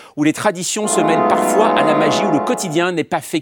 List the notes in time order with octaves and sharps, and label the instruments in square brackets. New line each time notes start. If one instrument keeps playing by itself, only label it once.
[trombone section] F#3 G#3 A3 B3 D#4 F4